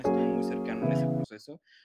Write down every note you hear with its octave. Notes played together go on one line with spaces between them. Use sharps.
F#3 A#3 C#4 G#4 C#5
C#3 E3 B3 E4 B4